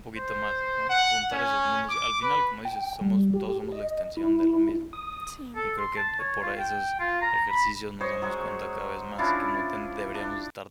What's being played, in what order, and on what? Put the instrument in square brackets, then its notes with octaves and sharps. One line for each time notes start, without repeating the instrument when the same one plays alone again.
[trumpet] C5
F#5
C#4
D6
B4
[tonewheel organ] G5
G3
G4
D#5
E4
D#6
[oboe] A4
C6
A5
C#5
F4
G5
F4
A#5
B5
[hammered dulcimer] C5 C#5 D#5
F#3 G#3 G#4
C#4 D4 E4 F4
D4